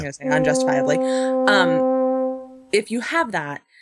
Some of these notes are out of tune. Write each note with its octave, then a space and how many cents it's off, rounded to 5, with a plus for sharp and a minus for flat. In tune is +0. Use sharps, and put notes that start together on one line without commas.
C4 -10